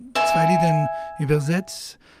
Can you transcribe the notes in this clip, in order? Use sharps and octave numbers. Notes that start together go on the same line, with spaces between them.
E5 G#5